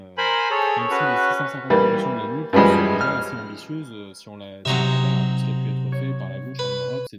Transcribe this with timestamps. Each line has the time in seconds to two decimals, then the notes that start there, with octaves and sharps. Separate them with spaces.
0.18 A#4 C5 G#5 B5
0.51 G#4 A4 C#5
0.90 C#4 F#4 B4
1.70 E3 G3 A#3
2.53 F#2 E3 F3 G3 G#3
3.01 F6
4.65 C3 F#3 C4 D#4 E5
5.92 C#5
6.59 B4